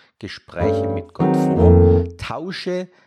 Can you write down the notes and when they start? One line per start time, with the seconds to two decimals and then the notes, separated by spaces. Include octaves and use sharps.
0.60 G2 G3 A3 C#4
1.19 D#3 F#3 C4 D#4 G#4 B4
1.56 F2 A2 C3 D#3 A#3